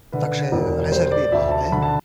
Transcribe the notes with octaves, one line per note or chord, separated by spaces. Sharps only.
D3 B4
E1
G3 C5
D5
D2 E5
A5
D3 B5
A5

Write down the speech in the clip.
Takže rezervy máme